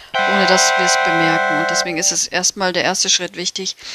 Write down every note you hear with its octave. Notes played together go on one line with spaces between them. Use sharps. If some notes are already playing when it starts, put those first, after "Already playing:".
C5 D5 E5 F#5 G5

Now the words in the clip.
ohne dass wir es bemerken. Und deswegen ist es erstmal der erste Schritt wichtig,